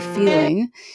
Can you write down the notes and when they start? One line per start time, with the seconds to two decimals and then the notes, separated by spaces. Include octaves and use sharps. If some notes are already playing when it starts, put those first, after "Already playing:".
Already playing: F3
0.15 G#3
0.26 D#4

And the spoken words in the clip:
feeling,